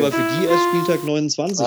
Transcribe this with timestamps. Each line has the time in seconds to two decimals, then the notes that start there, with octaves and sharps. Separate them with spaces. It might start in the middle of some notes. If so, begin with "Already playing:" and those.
0.12 E4
0.49 F4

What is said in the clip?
aber für die erst Spieltag 29.